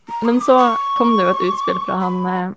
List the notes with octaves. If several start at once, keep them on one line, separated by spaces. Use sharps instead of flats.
A#5
D#6
D6
C#6
B5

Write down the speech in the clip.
Men så kom det jo et utspill fra han eh,